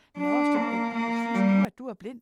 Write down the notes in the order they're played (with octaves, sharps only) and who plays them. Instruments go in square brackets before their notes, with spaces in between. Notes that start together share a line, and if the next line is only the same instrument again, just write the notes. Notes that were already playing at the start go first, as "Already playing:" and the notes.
[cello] D4
A#3
A#3
G3